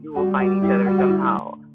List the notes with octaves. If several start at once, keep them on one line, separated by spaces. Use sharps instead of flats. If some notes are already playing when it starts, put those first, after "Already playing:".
G3 F#4
F#4
E4 G4
F#4
F#4
E4
E4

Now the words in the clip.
You will find each other somehow.